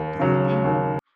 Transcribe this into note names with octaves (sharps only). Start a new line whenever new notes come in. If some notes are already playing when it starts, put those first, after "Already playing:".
Already playing: D#2
C#3 F#3
D#2